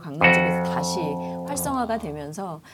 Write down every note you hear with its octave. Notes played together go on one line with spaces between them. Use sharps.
F2 F#4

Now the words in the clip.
강남 쪽에서 다시 활성화가 아. 되면서